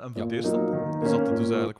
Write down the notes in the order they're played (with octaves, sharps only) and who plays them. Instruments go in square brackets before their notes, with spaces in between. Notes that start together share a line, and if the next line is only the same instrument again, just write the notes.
[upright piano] A#2
F#3 A#3 D#4
D#3
A#3 C#4
A#2